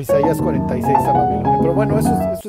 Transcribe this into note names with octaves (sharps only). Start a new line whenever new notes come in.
E1 C#5
D#3 A5
D#2
F#2
F#1
C3 G#5
A5
C2
G#5
E2 F#5
E1
C#3 G#5
C#2
C#3
D#2
F#2 F#5
E5